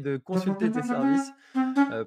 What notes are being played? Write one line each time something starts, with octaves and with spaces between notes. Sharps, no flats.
F#3
G3
A3
B3
B3
C#4
C4
C#4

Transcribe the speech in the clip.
de consulter tes services euh,